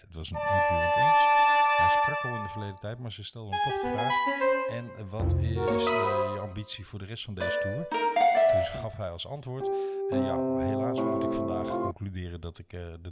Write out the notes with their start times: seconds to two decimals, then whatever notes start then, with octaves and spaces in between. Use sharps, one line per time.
0.35 D5 A5
3.52 G#5
3.69 G4
3.83 B3
3.98 G#5
4.10 B5
4.27 C#4
4.41 C5
5.20 C2 F2
5.56 F#4 A#4
5.68 A#3 C#5
5.87 E5 B5 D#6
6.05 C5
7.40 B4 D5
7.91 D#4 A#4
8.16 F5 F#5
8.35 D5 E5
9.60 G4
10.12 C3
10.98 A2
11.70 F4